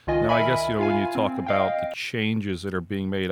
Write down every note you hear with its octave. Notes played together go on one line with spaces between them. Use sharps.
C#2 D#3 F4 D#5 G#5
A#4 E5 G#5 B5
F4 F5 G#5
C4
D#5 F5 G5